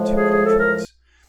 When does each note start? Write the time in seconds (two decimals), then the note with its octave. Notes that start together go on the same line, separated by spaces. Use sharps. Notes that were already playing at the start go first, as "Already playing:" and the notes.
Already playing: A2 F3 G#3
0.15 G#4
0.30 G#4
0.44 A4
0.58 A#4